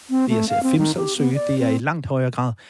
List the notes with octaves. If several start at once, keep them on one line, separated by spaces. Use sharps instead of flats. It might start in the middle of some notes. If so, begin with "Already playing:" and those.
C4
A3
F5
C4
D#3
G4
B3
D5
C4